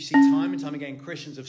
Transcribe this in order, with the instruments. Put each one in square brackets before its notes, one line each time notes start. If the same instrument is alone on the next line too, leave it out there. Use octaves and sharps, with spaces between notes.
[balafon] C#4